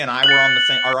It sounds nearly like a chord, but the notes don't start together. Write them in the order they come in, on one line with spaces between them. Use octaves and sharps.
F#7 F#6 A6 C#7